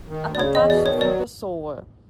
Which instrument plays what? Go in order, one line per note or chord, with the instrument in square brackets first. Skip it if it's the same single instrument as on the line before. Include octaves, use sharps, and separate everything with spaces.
[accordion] D#3
D2
[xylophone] D5
[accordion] C#3 [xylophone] C#5
[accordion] E2 [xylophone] D#5
[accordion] B2 [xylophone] D5
[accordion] D#3 [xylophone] C#5
[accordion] F#3 [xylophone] D5